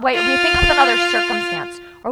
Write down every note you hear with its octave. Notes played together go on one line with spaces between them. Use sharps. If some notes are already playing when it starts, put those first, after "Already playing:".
F4 F6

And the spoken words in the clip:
wait, we think of another circumstance, or